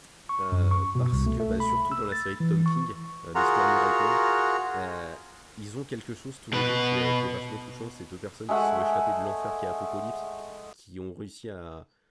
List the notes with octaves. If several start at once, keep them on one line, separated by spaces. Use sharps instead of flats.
C#6
F#2
C#6
B2
C2
A3
A3
B5
E6
A6
E3
C#6
F4 F#4 G#4 A#4 F#5 A#5
B2 B4
G#3 A3 E5 F#5